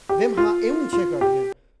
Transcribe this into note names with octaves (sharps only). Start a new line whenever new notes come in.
G4
F4
F4
G4